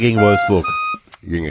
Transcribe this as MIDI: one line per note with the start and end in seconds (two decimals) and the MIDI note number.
0.18 0.48 77
0.64 0.94 87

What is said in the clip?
gegen Wolfsburg. Gegen